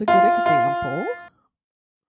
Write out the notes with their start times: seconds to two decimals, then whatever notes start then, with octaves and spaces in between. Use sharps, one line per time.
0.08 F4
0.46 F4